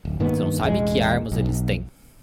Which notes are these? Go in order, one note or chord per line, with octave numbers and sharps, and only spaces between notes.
D1
G2 D#3 A#3 B3
E1 A1 G#3
B1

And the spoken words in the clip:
Você não sabe que armas eles têm.